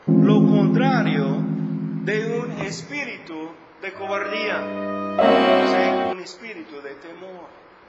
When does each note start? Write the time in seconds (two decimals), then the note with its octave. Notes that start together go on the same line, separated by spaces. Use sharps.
0.07 D#3 E3 G#3 C4 C#4 F4
3.95 G2 E4 D#5
5.19 A#3 C4 C#4 F#4 E5